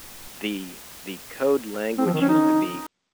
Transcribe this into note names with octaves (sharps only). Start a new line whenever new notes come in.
C4
F3
D#3
C#4
D#4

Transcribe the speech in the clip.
the the code language used to be